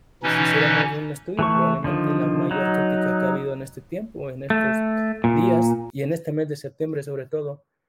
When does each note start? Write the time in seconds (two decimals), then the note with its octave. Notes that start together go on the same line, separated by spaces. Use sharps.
0.23 B2 E3 C#4 D#4
1.39 E3 A3 C#6
1.84 D3 D#3 F3
2.51 F#3 D#4
4.50 A3
5.24 A#2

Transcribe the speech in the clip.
Y si hiciéramos un estudio, probablemente la mayor crítica que ha habido en este tiempo, en estos días y en este mes de septiembre sobre todo,